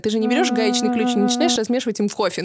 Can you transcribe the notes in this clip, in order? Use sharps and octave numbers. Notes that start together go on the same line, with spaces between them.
B3